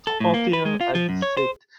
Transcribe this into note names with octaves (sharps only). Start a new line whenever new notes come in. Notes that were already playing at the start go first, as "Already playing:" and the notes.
A4
A2
A#3
B4
G#3
F4
F3
F#2
C#5
C5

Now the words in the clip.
31 à 17